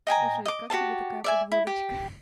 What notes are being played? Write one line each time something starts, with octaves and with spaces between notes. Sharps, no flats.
D#5 G5 G#5 A#5
D#5 D6
F#4 G4 C5 A5
D5 E5 G#5
E4
G4